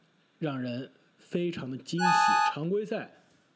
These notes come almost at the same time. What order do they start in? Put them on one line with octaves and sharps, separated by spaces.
F#6 G#5 A5 D#6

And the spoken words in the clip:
让人非常的惊喜。常规赛